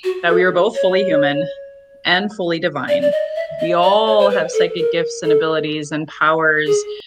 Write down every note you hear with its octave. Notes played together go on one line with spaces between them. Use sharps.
F#4
A4
C#5
D5
D5
D#5
E5
D#5
D5
C#5
C5
B4
A4
A#4
A4
G#4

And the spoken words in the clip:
that we are both fully human and fully divine. We all have psychic gifts and abilities and powers